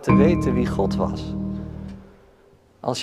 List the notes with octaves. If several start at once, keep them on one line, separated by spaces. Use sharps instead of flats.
D#1 C2 D#4 C6 C#7 D7